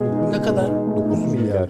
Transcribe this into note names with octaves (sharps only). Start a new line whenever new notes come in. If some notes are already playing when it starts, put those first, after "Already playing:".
Already playing: B2 G#3 G#4
D#4
G#4
B2
D#4
A3
D#4
B3